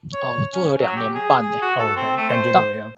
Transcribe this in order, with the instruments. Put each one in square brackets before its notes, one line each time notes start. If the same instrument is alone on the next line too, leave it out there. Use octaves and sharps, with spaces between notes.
[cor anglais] C#5
C#4
F#3
G4
G#4
G#4
F#4
A4
C4
A3
C5